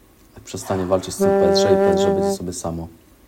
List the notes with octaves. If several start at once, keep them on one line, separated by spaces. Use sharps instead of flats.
G3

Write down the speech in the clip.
przestanie walczyć z tym PSG i PSG będzie sobie samo